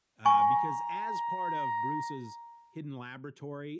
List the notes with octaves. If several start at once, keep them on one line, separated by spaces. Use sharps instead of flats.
G#5 A#5 C#6